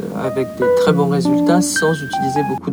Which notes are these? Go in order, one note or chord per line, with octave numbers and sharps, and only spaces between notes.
D#5
B4
F3
D4
G6
G5
G#5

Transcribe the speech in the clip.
avec des très bons résultats sans utiliser beaucoup